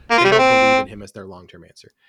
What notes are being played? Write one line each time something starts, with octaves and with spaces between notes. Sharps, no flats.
A#3
F4
G3
A3
C4